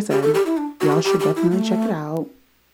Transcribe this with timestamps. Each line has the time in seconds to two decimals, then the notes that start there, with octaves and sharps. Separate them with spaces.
0.11 G4
0.23 A4
0.34 G4
0.46 E4
0.57 D4
0.81 F#4
0.92 G4
1.05 G4
1.20 G4
1.36 E4
1.51 A3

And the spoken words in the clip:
said, y'all should definitely check it out,